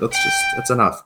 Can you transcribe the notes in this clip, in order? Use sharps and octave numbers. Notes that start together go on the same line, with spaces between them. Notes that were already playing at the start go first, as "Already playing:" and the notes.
G5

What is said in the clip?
That's just that's enough.